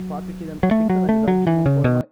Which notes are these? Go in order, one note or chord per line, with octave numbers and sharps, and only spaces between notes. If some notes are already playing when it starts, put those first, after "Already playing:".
Already playing: F#3
F#3
A3
F#3
A3
F#3
E3
C#3
B2